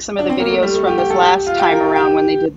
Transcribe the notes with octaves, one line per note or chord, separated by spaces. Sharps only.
D4
C4
A#3
A3
G3
A3
G4
G4
A4
G4
F4
G4
A#4
G4